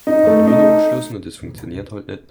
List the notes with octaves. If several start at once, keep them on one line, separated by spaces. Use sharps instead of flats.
D#4
A3
D#4